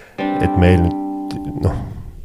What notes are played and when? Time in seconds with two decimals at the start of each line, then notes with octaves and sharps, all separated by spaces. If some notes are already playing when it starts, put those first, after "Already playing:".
0.18 G3 C4 D4